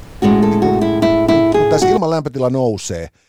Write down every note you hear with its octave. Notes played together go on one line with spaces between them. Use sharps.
A2 G#3 C#4 F#4
A4
F#4
E4
E4
E4
G#4
F#4